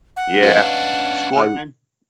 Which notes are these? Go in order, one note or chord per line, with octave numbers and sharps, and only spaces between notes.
F#5
C#4 D4 B4 D#5 F5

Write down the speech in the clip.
Yeah. yeah. Scoring,